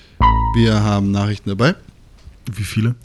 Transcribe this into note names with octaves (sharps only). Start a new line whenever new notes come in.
A1 A#5 B5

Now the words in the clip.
Wir haben Nachrichten dabei, Wie viele?